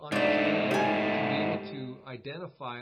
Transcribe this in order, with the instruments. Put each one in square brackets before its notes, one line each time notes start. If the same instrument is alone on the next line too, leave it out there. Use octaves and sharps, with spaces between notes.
[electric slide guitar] G#2 A3 [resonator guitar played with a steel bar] D4 D5
[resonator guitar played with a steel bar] G3 G#5